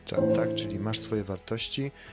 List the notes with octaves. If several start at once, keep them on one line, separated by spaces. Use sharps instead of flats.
A2 E3 C5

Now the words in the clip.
Tak, czyli masz swoje wartości,